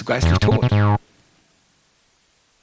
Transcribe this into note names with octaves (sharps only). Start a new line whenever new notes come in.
E2
F#2
G#2
A2
B2
G#2